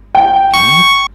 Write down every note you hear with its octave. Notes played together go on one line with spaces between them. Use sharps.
G5
C#6